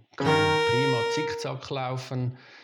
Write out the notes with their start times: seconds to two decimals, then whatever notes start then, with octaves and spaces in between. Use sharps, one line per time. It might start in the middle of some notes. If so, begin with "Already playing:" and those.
0.20 C#3
0.26 D#3 A#4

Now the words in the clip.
kann prima zickzack laufen